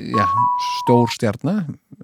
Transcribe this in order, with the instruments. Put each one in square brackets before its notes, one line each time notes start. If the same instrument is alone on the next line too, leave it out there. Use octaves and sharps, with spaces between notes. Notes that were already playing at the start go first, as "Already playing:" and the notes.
[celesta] C#6
B5
A#5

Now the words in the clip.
já, stór stjarna.